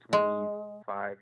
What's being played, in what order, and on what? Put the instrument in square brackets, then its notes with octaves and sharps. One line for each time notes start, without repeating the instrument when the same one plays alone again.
[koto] G#3